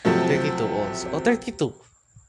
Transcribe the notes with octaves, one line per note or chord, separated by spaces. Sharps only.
C3 F3 F#3 A3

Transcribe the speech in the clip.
32 ounce. O 32.